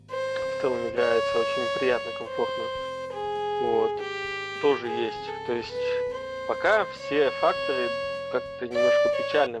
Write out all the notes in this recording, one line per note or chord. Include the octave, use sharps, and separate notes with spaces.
C5
C#5
C5
G#4
G4
G#4
A4
B4
C5
C#5
D5
C#5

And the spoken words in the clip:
в целом играется очень приятно, комфортно. Вот. Тоже есть. То есть пока все факторы как-то немножко печально